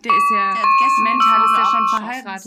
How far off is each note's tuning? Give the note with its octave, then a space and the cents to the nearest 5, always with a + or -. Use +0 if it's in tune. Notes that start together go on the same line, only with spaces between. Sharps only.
D6 -45
C#6 -45
E6 +15